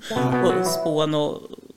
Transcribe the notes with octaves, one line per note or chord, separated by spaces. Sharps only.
A3
B2 B3
B2 B3
F#3 F#4
E3 E4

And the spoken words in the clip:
och, och spån och